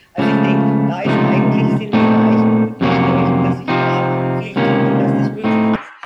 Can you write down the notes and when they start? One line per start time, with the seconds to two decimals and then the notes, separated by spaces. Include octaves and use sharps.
0.18 C#2 C#3 F3 A3
1.05 C#2 C3 F3 A3 D#4
1.93 A#2 A3 C4 D#4
2.81 F2 C3 F#3 A#3 C#4
3.68 C3 F3 C4 D#4
4.56 C#2 C3 D#3 A#3 C#4
5.44 A2 A3 C4 D#4